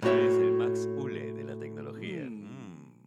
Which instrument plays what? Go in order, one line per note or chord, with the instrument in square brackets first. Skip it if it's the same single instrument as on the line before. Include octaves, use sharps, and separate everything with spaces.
[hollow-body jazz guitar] A2 A#3 F#4 C#5 E5